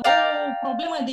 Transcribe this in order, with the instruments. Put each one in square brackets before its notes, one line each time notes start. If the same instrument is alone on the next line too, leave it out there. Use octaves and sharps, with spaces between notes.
[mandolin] D5 F5 G5 A#5